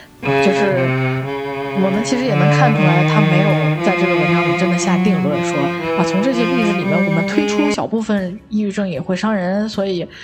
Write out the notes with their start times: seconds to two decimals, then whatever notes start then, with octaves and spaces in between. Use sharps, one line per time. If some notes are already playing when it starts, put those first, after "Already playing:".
0.24 C#3
0.74 C3
1.25 C#3
2.27 D3
2.77 D#3
3.79 F3
4.80 F#3
5.31 F3
5.82 E3
6.32 F3
6.83 G3
7.33 G#3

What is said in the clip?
就是。我们其实也能看出来，他没有在这个文章里真的下定论，说啊，从这些例子里面，我们推出小部分抑郁症也会伤人，所以